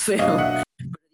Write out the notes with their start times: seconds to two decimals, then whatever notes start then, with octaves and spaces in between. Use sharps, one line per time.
0.19 B2 F#3 A#3 D4 D#5 F5
0.38 E5 F#5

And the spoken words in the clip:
Pero,